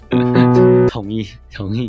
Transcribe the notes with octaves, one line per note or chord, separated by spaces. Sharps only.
B2
B2
F#3